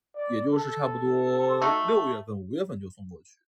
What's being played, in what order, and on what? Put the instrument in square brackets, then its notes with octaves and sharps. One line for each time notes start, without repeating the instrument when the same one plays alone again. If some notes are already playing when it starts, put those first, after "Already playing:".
[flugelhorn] D5
A4
[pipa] A3 D#4 F#4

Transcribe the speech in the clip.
也就是差不多六月份、五月份就送过去，